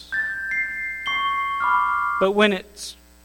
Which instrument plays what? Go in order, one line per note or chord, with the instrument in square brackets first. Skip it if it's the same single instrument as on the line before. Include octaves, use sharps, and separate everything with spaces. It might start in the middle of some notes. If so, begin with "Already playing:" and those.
[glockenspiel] G6 A6
C7
C#6 C7 G7
B5 D6 F6